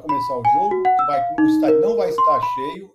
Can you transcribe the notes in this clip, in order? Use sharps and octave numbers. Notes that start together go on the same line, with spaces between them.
B5
G#5
F#4
F#5
E6
F5
D#4
A#4
C6
B5